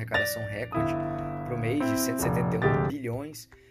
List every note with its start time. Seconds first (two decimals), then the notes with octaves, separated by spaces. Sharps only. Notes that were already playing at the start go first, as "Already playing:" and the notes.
0.14 D5 A6 A#6 F7
0.72 G1 E4 D#6
1.80 C4 E4
2.19 F1 A#1 F2
2.62 F1 D2 G#3 G4 A6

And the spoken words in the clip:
arrecadação recorde para o mês de 171 bilhões